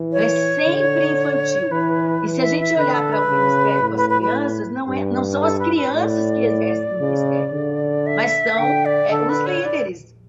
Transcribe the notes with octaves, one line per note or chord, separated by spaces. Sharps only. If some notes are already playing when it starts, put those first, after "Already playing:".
Already playing: E3
C#5
D3
E3 B4
E3
E5
E5
D3 B4
A4
B4
C#3
A2
B4
B4
B4
G2
A4
B4
B4
A2 D5
C#3
D3
E5
D3 G5
D5
D3 A4
B4
C#5
D5